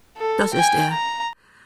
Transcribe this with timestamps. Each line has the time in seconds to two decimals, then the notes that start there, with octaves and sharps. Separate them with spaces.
0.17 A4
0.53 G5 G#5
0.91 A#5